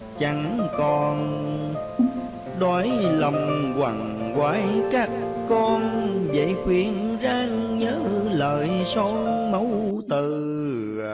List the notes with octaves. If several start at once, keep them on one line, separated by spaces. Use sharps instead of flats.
A2
F3
F3
F3
F3 D#5
F3 D5
F3 C5
A2 D5
A2
F3
F3
F3
F3 D#5
F3
F3
F3
F3
C3
F3
F3
C3 D#5
D5
C3 D#5
C3
C3 D#5
C3 D5
F3
C3
C3
C3
F3 D5
C3 A#4
F3 G4
A#2 A4
F3 G4
A4
F3
A#2
F3
A#2
A#2
A#2 G4
A#2 A4
F3
F3
A#2
D5
F3 C5
F3
A#2
F3
F3
A2
A2
A2
A2
F3
A2
F3
F3
F3
F3
F3
F3 D5
F3 C5
F3 D5
F3 D#5
D#3 F5
D#3
D#3
C3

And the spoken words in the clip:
chẳng còn. Đói lòng quằn quái các con vậy khuyên răng nhớ lời son mẫu từ.